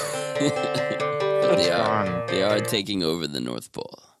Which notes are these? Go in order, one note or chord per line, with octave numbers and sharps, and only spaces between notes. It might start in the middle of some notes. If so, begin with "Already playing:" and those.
Already playing: D3
C4
D3
C4
D3
D3
G3
C4
D3
A#2
A#2
F3
A#2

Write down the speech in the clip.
but they are gone. they are taking over the North Pole.